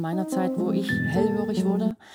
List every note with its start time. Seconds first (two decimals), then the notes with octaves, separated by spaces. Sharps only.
0.13 D#4
0.32 C4
0.56 F3 G#3 C4
0.89 E2 G2 B2 A6
1.16 A#3 A4
1.57 F#3 G#3